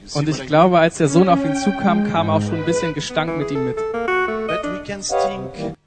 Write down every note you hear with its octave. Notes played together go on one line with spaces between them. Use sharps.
C#4
G5
G#3
G#2
B4
B3
E3
G#4
A4
A4
A#3
F#4
A3
D#5
D4
G4 B4 C#5 D#5 F5 F#5
C3
D#3 E3 G3 A#3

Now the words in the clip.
You see Und ich I glaube, als der Sohn auf ihn zukam, kam auch schon ein bisschen Gestank mit ihm mit. But we can stink